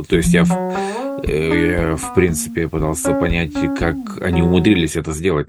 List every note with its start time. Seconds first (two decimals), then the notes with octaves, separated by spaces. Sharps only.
0.13 E3
0.24 F3
0.50 F#3
0.75 G3
1.00 C#4
1.26 C#4
1.51 D4
1.78 C4
2.03 B3
2.28 A#3
2.78 C4
3.05 C#4
3.29 D4
3.55 C#4
3.81 C#4
4.07 G3
4.33 F#3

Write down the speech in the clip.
Э, то есть я, в, э, я, в принципе, пытался понять, как они умудрились это сделать.